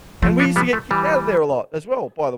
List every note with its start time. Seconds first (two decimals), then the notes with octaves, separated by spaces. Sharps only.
0.22 F3 A3 C4
0.39 B3 D4
0.56 G3 B3
0.73 F3 A3
0.91 E3 G3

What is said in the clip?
And we used to get kicked out of there a lot as well, by the